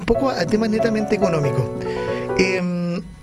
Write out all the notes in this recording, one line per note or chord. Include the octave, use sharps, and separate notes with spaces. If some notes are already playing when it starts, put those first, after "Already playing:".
B2 C#5 E5
F#3
C#3 C#5 E5
D5 F#5
F#3
C#5 E5
B2 A4 C#5
F#3
A4
B4
B2 A4 C#5
G4 B4
F#3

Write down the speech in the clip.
poco a temas netamente económicos, em,